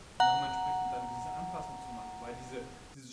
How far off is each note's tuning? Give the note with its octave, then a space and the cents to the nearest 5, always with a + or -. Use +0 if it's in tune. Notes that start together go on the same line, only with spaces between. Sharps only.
F#5 +0 A#5 +0